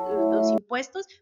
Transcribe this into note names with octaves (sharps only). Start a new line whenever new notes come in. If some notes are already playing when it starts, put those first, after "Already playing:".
Already playing: F#3 A4
A2
A2